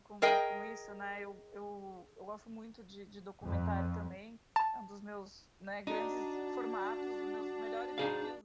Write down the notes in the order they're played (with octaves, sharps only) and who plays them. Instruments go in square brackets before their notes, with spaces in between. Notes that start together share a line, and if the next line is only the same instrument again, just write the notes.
[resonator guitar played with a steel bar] G#4 A#4 D#5 G5
[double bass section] F2
[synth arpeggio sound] A5
[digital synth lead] D4 [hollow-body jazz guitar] D#4 [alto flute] F#4
[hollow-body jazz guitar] D#4 G#4 F5